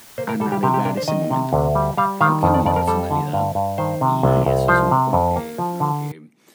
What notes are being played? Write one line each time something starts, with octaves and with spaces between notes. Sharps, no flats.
A#3 C5
A#4
G3 A4
G4
C3 G4
G4
D4 A#4
C5
D#3 D#5
C3
D2
G3
G3 F5
D#3 F5
F2
D5
F2 D5
A#4
G3 A4
D3
G2
G2
D#3 C5
C3
C2
C2
F3 C5
C3
F2
A#3
F3
D3